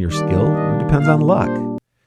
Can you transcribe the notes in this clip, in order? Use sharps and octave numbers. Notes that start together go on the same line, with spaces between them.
D#3 G3 A#3 D4 D5
D#5
A#2 G3 D4 F5
C5